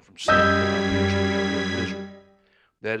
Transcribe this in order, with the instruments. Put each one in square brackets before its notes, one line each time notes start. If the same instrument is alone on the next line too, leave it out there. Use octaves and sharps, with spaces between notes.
[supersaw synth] F#2 G#6 B6 [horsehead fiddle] G3 [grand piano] D#5 E6 G6